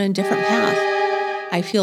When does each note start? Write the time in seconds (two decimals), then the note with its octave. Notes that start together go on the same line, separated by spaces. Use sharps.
0.20 G4 G#4 D#5 G#5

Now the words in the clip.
a different path. I feel